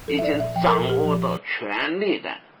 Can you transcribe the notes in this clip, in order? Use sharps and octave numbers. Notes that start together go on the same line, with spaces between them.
F3 A4
E5
D5
A#2
E5
F3 G5
A#4
A4
A#2
G4
F3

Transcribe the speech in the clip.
已经掌握到权力的